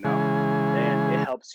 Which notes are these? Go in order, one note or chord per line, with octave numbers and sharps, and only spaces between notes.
C#3 E3 G#3 G#4